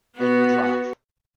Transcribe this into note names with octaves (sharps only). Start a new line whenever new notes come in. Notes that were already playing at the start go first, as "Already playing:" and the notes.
B3 F#4